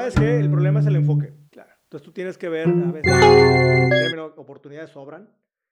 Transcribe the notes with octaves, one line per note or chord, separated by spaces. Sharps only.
D3
E3 F3 F4
F#2 C3 F#3 F#4 A6 C7
G#4
D5 G#6